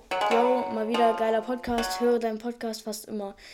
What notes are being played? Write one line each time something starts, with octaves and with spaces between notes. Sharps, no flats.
F#3
G#3
F#3
F3
F#3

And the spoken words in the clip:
Bro, mal wieder geiler Podcast. Höre deinen Podcast fast immer.